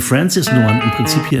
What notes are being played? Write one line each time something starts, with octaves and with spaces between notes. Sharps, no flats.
A3
A4
G#4
D#3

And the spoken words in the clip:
Francis Nummern im Prinzip hier